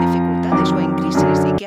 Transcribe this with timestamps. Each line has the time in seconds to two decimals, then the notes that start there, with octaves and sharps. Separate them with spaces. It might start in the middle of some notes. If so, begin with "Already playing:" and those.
Already playing: F2 F3 A#5
0.52 F2 D#3 F#3 D6
1.15 F#2 D3 F#3